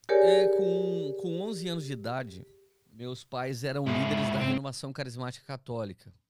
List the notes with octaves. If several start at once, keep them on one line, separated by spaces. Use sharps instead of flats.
G4 G#4 A#4 C#5 D5 G#5
G#2 E4
C4